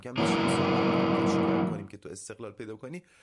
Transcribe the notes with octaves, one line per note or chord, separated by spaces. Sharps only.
E3 F#3 A#3 B3 E4 A#4